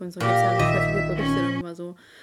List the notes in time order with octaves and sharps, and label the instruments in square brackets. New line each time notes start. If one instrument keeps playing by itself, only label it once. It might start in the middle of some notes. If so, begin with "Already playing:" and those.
[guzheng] A#2 [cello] G4 A#4
[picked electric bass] A#1 D#3 [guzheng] D#5 [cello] E5
[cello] C#4